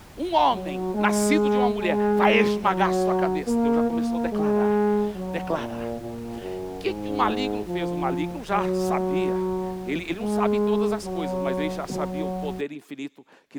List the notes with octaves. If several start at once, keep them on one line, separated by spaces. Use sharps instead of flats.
F#3
G#3
G#3
F#3
A#3
A#3
G#3
F#3
A#2
A#2
F#2
G#2
F3
F#3
G#3
F#3
F#3